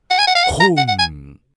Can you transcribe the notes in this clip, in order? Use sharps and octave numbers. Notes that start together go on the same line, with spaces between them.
F#5
G#5
F#5
F5
F#5
A#5
F#5
F#5
G#5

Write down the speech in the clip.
轰！